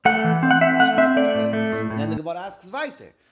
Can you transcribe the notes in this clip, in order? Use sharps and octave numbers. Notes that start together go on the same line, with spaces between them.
A3 F#5
E3
C4
F#5
C4 E5
A3 F#5
C4 E5
A3 D5
A2
A3
A2
A2